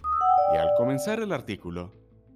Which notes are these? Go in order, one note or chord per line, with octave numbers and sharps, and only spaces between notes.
D#6
E6
F#5
G5
D5